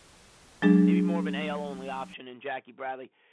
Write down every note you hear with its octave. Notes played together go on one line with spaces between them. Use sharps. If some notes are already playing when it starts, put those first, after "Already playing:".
F#3 G#3 D4 G#4